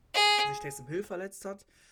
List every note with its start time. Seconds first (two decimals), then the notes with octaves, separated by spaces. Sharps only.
0.14 G#4